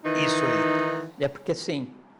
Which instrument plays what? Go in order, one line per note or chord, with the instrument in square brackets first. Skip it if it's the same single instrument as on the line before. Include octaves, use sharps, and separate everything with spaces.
[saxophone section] D#3 E3 D#4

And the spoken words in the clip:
Isso aí. É porque assim,